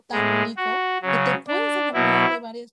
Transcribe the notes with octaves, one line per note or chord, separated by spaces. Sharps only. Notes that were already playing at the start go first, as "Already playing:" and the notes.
A2 G#3
F#4
C#3 F#3
D4
B2 F#3 E4